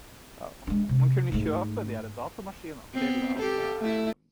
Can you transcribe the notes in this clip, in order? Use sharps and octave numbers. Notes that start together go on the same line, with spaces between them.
G#3 D4
C3
G#2 A3
B3 C4
G4 A4
A3 E4